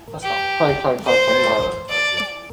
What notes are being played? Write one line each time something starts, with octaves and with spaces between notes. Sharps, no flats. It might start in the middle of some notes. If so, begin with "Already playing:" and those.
G4
C5
D5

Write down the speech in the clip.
確か。はいはいはいはいはい。